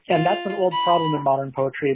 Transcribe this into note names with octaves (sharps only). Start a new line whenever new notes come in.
F4
B5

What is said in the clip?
And that's an old problem in modern poetry.